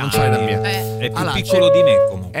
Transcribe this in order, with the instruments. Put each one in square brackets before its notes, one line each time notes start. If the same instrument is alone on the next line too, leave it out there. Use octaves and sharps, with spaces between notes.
[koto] A2
[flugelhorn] C#5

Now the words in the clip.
non c'hai da mia. Eh. È più piccolo c'è- di me comunque.